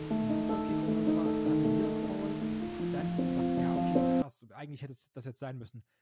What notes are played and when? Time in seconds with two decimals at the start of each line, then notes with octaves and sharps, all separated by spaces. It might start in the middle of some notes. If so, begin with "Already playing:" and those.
Already playing: D#3 D#4 A4
0.10 A3
0.29 D#4
0.49 A4
0.68 D#3
0.87 A3
1.06 D#4
1.26 A4
1.45 D#3
1.64 A3
1.84 D#4
2.03 A4
2.22 D#3
2.41 A3
2.60 F4
2.79 F3
2.99 F3
3.18 C4
3.38 F4
3.57 F3
3.76 F3
3.95 C4